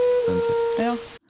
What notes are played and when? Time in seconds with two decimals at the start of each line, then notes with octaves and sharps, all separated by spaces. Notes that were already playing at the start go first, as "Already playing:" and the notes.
Already playing: B4
0.22 A#4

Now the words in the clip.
på den tida. Ja,